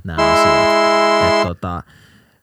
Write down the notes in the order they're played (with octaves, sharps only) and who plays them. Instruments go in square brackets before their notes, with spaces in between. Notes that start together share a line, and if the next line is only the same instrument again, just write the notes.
[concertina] G#3 E4 C6 E6